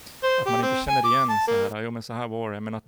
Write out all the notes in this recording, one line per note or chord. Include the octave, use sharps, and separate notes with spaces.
C5
G4
C4
G#5
D6
A5
A#3